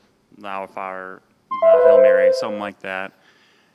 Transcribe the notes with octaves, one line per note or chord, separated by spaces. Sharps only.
C6
E5
B4
C5